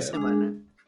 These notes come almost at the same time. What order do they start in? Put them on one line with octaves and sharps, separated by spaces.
D4 G#3 G#4